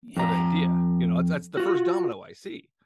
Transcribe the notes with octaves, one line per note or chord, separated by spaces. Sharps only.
F2 A#5
F4 F#4